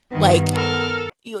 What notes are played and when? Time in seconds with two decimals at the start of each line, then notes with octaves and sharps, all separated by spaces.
0.12 G2 D#3 B3
0.53 A4 A#4 F6